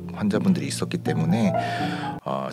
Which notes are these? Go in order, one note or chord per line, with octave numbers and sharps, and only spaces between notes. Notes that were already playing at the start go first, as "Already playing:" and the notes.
Already playing: F#2 C#3 F3
A#2 F3
A#2 F3 F#5
G5
E5
F5
G2 D3 F3 F#5
G#5